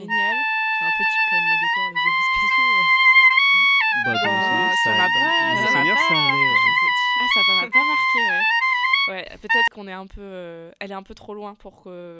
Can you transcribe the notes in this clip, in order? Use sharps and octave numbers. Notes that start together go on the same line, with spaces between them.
A#5
A5
A#5
B5
B5
C6
C6
C6
C#6
A5
G#5
G5
F5
A#5
B5
C6
C#6
C6
B5
C6
B5
C6
B5
C#6
C6
A#5
G#5
A5
A#5
C6
B5
C6
C#6
A#5